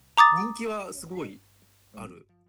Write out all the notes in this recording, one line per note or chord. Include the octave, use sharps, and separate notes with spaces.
A#5 D6 D#6 A6